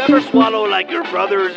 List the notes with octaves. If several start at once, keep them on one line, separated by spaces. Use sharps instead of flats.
D4
C4